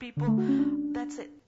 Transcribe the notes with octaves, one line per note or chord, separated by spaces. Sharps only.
D3
A3
F#4
C#4
D4